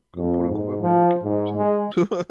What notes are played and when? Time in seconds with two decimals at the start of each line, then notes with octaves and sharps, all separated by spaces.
0.16 F2
0.49 G#2
0.82 F3
1.23 G#2
1.54 G#3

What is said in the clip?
pour le combat, mais ok, ça va.